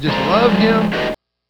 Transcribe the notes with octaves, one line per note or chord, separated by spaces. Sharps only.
F3 G#3 A4 C5 D5 A#5
A2 D4 F#4 G4 B4 D#5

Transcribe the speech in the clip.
just love him.